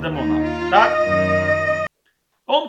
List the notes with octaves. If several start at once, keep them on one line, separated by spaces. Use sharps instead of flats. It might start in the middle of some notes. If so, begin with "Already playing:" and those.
Already playing: D#2
D#4
F4
D#5
F#2 D#3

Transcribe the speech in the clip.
demona, tak? On